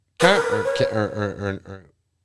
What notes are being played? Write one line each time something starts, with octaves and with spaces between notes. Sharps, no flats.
B4
A#4
B4
C#5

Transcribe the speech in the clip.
quand un, un- un- un- un